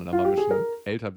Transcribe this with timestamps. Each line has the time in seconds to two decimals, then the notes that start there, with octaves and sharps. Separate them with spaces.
0.13 F4
0.25 G4
0.38 G#4
0.51 A#4